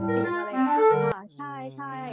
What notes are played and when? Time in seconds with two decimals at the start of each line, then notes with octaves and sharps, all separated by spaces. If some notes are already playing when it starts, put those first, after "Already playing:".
Already playing: A2 G3
0.09 A#4
0.24 F4
0.53 C4
0.66 D4
0.78 A4
0.90 D3 G3 A#4